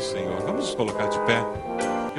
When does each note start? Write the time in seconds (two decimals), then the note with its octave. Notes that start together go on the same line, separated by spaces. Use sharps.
0.12 F#2 D#3 G#3 D4 F#4
0.89 D#3 G#3 D#4 G#4 B4
1.65 F2 F3 A#3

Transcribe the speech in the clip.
Senhor. Vamos nos colocar de pé e